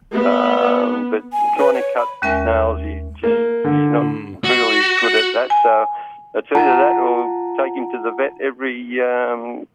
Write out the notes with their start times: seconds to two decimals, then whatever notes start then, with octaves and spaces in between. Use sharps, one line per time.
0.14 B3
1.33 G#5
1.58 B4
1.74 C#5
1.97 B5
2.22 D#2 G#3 C#4 A#4 E5 G#5
3.23 A#3
3.64 D3
4.44 F#4
5.50 G#5
6.55 F4 F#5 A5 A#5